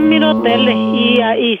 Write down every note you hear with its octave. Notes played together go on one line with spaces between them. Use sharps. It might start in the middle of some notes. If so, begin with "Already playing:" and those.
Already playing: A2
A#2
A2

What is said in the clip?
miro tele y, ah, y